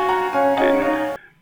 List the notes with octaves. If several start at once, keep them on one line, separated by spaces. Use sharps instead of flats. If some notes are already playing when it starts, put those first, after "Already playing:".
Already playing: F#4 F5 G#5
F#5 A#5
C#4 F5 G#5
C#4 D#5 F#5
D#4 C#5 F5